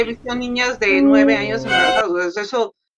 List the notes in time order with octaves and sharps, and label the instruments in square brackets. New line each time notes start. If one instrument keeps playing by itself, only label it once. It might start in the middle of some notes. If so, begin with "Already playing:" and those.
[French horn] C#4
C3
[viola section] C5 F#5